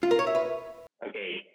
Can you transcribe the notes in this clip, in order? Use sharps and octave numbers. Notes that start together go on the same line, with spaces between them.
F4
A#4
C#5
E5
B4